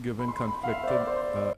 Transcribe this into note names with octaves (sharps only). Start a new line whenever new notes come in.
B5
C6
B5
F5
E5
C5
D5
C5